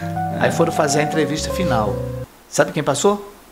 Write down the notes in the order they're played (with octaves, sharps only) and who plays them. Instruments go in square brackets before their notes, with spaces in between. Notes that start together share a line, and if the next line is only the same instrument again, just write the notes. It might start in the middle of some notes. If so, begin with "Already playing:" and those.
Already playing: [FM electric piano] G2 E3 D5 F5
G2 F#5
E3 G5
F#5
G#3
F5
C#4
F#5
F#3 C#5
C#2
C5
B2
B2 B4